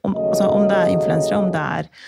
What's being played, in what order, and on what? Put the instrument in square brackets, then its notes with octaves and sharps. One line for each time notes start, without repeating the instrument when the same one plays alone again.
[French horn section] D#2 C#3 F#3 A3 D#5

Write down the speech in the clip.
Om, altså, om det er influensere, om det er